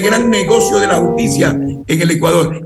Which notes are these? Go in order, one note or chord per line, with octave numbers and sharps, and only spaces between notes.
B4
G4
A#3
C#3